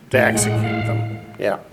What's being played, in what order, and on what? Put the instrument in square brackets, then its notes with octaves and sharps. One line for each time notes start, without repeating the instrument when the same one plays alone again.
[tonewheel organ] A2 G5
G#3 F#5
A2
F5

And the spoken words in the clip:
To execute them. Yeah.